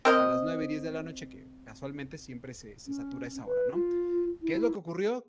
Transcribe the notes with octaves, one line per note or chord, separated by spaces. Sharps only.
C4 A#4 D#5
C#4
B4
F4
E4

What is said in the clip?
a las 9, 10 de la noche, que casualmente siempre se, se satura esa hora, ¿no? ¿Qué es lo que ocurrió?